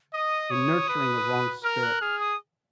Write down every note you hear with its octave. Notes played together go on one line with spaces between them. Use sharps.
D#5 D#6
C#5
B4
A#4 F6
F#6
G#4 F6
D#6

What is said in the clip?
and nurturing a wrong spirit.